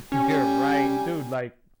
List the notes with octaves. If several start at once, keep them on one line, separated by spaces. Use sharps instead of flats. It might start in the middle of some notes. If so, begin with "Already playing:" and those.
G3 C#4 G#5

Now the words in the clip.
You're right. dude. Like